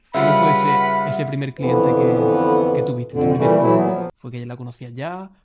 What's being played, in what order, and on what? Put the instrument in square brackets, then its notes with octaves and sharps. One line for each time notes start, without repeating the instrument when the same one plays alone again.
[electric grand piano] C#3 G3 F4 [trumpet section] B4 B5 [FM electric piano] E5 [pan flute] F#5
[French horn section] F2 D3 E3 B3 B4
[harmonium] F2 D3
A#2 E3 G3 A3
E3 F#3 A3 E4
A#2 F#3 B3
F3